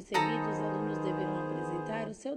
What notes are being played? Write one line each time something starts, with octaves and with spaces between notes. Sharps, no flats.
D#3 B3 D#4 G#4 A4 C5 A#5